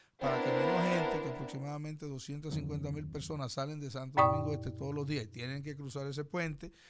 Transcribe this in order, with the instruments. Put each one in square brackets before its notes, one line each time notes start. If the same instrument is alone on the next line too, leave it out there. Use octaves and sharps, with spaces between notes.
[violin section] B3 C4 D4 E4 A#4 C5
[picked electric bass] D1 F2 D#3 F#3
[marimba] F#2 A#2 D5 G5 C#6 D#6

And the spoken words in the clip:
para que menos gente, que aproximadamente 250 mil personas salen de Santo Domingo Este todos los días y tienen que cruzar ese puente,